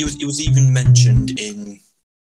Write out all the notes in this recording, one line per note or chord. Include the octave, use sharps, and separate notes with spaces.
D4
C3
B2
C4